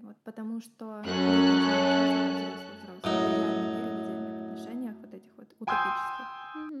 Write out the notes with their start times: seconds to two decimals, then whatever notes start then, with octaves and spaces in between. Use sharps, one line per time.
1.06 F#2 C#4 A4 F#6
3.04 F#2 A2 D#4
5.67 G5 G#5 C6 D#6 E6 G6